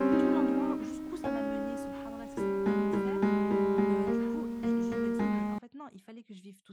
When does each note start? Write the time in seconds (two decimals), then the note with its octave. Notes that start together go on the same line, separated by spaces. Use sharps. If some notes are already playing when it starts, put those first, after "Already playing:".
Already playing: G3 C4 C#4
0.12 D#4
1.24 C#4
2.37 G3
2.66 G#3
2.93 G3
3.22 G#3
3.51 G3
3.78 G#3
4.07 A#3
4.63 A#3
4.92 A#3
5.19 G#3